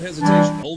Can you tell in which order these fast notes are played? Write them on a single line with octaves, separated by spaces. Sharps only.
E3 D4 G3